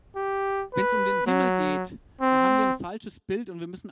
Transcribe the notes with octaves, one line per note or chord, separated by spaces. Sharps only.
G4
B4
F#3
C4